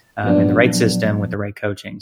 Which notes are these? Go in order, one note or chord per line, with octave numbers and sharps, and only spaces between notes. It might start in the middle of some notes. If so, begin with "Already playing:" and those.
A#2 F3 F#3 B3 D4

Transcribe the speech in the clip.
um, in the right system with the right coaching.